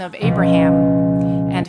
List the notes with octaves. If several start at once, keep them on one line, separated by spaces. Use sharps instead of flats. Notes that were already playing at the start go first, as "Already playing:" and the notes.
C#2 B2 F3